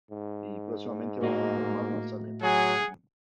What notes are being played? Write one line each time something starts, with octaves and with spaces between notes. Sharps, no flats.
G#2
A2 A#3 F#4 D#5
F#3 G#4 F#5 G#5